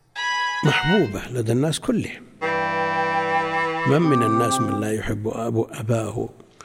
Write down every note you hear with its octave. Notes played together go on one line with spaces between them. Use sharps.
G#5 B5
C5 F#5 A#5
G2 E3 G5
C3 G4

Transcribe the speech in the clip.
محبوبة لدى الناس كلهم. من من الناس من لا يحب أبو أباه